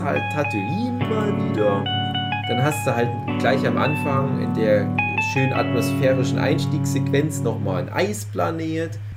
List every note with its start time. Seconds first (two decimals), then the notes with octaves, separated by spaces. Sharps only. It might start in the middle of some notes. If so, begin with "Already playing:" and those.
Already playing: F#3 C#4
0.16 G#5
0.44 G#5
1.01 C#3 F#3 A3 D4
1.58 G#5
1.86 F#5
2.15 F#5
2.32 G#5
2.44 F#5
2.72 G#5
3.28 D3 F#3 B3 D4
3.85 A5
4.99 G#5
5.18 A5
5.36 G#5
5.55 C#3 F#3 C#4 E5